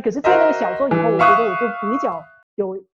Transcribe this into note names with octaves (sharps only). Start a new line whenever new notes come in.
F#4 A#4 C5 D#5 E5
E3
E5 F5 C#6 D#6 F#6